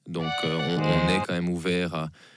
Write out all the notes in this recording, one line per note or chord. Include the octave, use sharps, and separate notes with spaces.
D5 F#5
D#2 G#3 C5